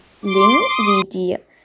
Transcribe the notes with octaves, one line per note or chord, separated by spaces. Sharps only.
C6 D6
D#6